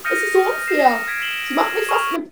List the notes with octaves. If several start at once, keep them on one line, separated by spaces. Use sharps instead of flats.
D#6 F6 G6 A#6 C#7 D#7
G6 C7 E7
G#6 B6 D7
E6 B6 C7 E7 F#7 G7
C#6 F6 F7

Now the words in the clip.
Es ist so unfair. Sie macht mich fast mit.